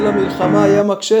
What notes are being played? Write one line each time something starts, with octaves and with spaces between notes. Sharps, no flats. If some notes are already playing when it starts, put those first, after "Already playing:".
Already playing: F1 D#2 C#3 F5
A#1 G#2 D#3